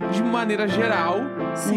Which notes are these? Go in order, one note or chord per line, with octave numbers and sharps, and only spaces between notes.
F3 A3 C4 E4
A#2 G3 C4 E4 A6
G6
A6
E3 A3 C4 E4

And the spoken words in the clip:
de maneira geral, Sim.